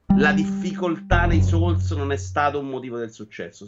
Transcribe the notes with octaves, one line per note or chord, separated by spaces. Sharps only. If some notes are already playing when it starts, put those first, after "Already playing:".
G3
F1
F#2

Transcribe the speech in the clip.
la difficoltà nei Souls non è stato un motivo del successo.